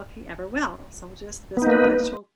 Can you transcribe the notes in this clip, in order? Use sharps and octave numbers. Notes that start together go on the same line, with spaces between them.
A#3 B3 D#4 B4